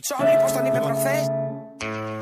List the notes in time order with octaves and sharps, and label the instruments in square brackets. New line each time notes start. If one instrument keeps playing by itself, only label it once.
[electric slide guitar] C#3 A3 E5